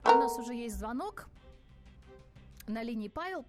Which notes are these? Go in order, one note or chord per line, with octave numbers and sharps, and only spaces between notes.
A3 B3 A#4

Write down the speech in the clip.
А у нас уже есть звонок. На линии Павел.